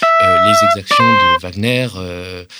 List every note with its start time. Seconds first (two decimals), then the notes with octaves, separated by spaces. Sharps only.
0.03 E5
0.91 D5
1.00 C5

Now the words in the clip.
euh, les exactions de Wagner euh,